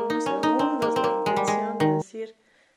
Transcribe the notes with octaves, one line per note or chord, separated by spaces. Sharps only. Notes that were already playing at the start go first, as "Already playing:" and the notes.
Already playing: A#3
D#4
C#4
D#4
C4
A#3
C4
A#3
G#3
G3
G#3
D#3